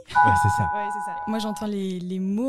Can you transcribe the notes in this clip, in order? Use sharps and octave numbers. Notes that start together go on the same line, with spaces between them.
G#5 B5 F#6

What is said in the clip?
Ouais, c'est ça. ouais, c'est ça. Moi, j'entends les, les, mots.